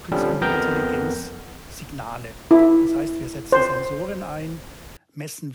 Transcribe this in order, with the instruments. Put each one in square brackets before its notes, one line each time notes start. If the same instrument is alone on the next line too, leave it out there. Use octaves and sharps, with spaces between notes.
[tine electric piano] D3 F3 G3 C4 C#4
F2 B3 A#4 G5 A#5 G6
[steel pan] E4
C5